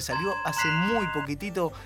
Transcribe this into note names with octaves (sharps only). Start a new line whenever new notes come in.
A#5 C6 G#6 E7
A#5 C6 F#6 B6 C7 F7